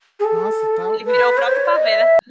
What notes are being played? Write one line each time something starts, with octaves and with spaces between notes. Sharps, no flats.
G#4
A4
B4
C#5
C5
C#5
D5
D#5
E5